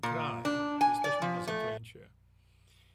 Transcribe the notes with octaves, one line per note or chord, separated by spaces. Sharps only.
A#2
D4
G#5
D5
F3
A3